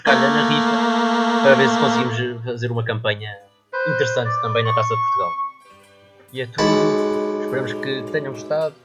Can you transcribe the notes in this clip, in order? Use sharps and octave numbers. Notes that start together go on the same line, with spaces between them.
A3 A#3
B4 C5
D5
C#6
B1 G#3 B4 F#5 A5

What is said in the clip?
calha na rifa para ver se conseguimos fazer uma campanha interessante também na Taça de Portugal. E é tudo. Esperamos que tenham gostado